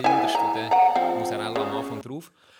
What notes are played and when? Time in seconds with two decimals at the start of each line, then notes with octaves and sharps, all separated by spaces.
0.04 E4 G#5
0.35 A#5
0.71 F#5 A#5
0.95 F3 C4
1.56 C#3